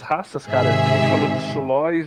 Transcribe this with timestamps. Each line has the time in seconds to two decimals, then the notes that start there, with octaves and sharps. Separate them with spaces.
0.47 G#2 C3 D#3 G#4 E5